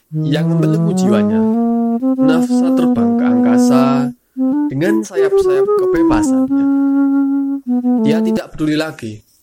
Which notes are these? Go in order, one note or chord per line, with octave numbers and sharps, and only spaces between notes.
D#3
E3
D#3
E3
F#3
G#3
A3
A#3
C4
C4
B3
B3
C4
B3
A#3
B3
C4
D4
E4
G4
G4
F#4
G4
G#4
F#4
E4
D#4
C4
C#4
B3
B3
A3